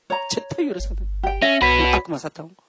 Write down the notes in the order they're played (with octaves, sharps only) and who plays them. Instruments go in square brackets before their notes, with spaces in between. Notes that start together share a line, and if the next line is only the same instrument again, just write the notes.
[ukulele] C#5 A#5
[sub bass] G1
[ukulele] G4 G5
[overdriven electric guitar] C#4 [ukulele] E5 [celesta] A#6
[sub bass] C2 [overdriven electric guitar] B3 F#4 [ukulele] C#5 [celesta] B5 B6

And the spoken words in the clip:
絶対許さない。この悪魔サタンを。